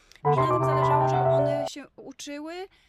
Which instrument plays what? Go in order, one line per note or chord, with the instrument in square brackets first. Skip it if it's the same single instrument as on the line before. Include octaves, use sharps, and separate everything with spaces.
[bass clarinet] D3 [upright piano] B5
[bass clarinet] C3 [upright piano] C6
[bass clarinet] B2 [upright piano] D6
[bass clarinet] C3 [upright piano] D6
[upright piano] C6
B5
A5
G5
F#5
E5
D5